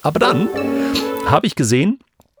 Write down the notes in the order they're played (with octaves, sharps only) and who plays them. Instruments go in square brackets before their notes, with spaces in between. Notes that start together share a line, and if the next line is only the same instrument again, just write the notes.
[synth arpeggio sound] G3 F#4 [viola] A4
[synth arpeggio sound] G#2 D5 E6 [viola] A#3 C#4
[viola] A4 B4